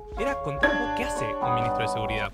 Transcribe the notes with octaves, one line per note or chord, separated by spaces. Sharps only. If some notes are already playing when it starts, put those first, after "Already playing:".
C#5 F5
D4 A5 G#6
C#5 C#6
G3 B3 D#4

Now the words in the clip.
era contar un poco qué hace un ministro de seguridad.